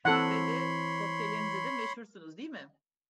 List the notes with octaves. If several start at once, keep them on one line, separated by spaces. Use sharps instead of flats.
E3 C4 A4 C#5 F#5 B5 C6